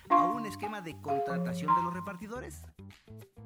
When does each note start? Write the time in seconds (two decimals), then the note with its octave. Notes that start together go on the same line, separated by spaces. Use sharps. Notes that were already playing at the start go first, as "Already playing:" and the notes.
0.10 D4 F4 F5 C6 C#6
0.63 G#5
1.08 G#4 F5
1.30 F3
1.68 A#5 C6